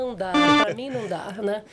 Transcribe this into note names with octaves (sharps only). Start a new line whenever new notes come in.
D4